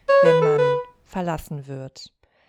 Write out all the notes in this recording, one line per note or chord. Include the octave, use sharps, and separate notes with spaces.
C#5
B4
A4
B4